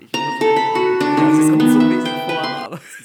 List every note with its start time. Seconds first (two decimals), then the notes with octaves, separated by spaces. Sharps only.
0.14 A#5
0.41 A4
0.56 B5
0.75 F#4
1.00 D4
1.17 D#3
1.60 B3
1.80 E5
2.05 G5
2.29 B4
2.43 C6